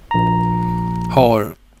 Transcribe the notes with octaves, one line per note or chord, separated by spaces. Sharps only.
A#1 A#5